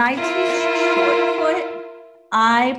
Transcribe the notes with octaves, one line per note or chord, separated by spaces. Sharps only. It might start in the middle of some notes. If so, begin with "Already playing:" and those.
E4 F4 A#4